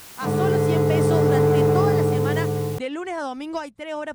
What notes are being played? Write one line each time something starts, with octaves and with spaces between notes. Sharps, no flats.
G#2 D3